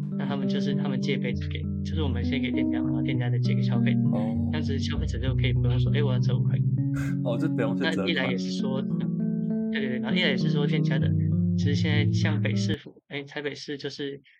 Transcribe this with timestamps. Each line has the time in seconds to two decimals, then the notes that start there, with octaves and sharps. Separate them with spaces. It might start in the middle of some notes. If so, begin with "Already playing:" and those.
Already playing: D3 G3
0.12 G3
0.43 G3
0.73 D3
1.03 D3
1.33 F2
1.64 G3
1.93 F2
2.23 B3
2.54 D#4
2.84 C#3
3.15 B2
3.45 G3
3.75 A#3
4.05 D3
4.35 F#2
4.66 F#2
4.96 C2
5.27 B2
5.56 B2
5.87 G3
6.17 C#3
6.47 C#3
6.78 C#4
7.09 F#3
7.39 C#4
7.69 F#3
7.99 F#3
8.29 F#3
8.60 A3
8.90 E3
9.20 A3
9.50 A3
9.81 A3
10.11 F#3
10.41 D#3
10.71 D#3
11.02 G2
11.32 F3
11.63 A2
11.92 A2
12.23 G3
12.53 G3